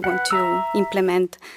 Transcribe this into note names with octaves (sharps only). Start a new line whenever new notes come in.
B4 F#5
E5 A#5 E6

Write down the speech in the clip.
want to implement